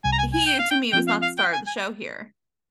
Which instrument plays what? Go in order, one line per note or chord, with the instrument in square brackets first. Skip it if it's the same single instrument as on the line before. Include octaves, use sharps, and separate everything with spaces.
[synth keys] C2 C3 G3 [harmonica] G#5
[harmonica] A#5
G#5
G#5
G5
F5
G5
[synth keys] F3 C4 F4 [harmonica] G5
[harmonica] F5
F5
G5
G#5
G#5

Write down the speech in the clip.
He to me was not the star of the show here.